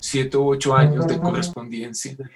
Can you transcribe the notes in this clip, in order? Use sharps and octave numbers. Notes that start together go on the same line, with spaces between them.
D3
E3
F3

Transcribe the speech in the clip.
siete u ocho años de correspondencia.